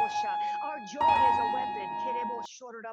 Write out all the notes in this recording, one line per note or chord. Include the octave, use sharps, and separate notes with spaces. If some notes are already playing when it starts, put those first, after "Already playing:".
Already playing: G#5
A#5
G#5
A#5